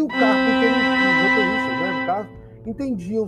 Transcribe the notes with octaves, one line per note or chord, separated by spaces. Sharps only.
C4 B5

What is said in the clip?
o Carpenter, e os roteiristas, né, no caso, entendiam